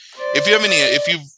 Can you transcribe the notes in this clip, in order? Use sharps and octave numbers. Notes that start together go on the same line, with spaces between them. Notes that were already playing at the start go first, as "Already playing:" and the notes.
C5 D5
D5 D#5